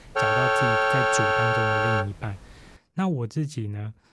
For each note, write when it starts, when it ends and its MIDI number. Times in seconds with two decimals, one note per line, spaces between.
0.16 2.00 69
0.16 2.00 73
0.16 2.00 79
0.16 2.00 89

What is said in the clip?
找到自己在主当中的另一半。那我自己呢？